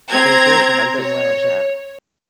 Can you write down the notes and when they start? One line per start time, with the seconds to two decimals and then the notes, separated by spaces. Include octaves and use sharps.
0.11 C4 A#5 G#6
1.00 C#5